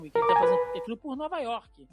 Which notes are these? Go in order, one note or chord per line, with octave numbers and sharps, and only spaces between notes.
A#4
D6
A#5
G#5
B4